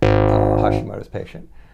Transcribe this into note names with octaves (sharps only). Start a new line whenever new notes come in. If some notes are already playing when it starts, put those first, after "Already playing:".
G#1